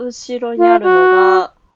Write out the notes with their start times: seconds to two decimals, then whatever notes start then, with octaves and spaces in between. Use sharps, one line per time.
0.58 F4
0.83 F#4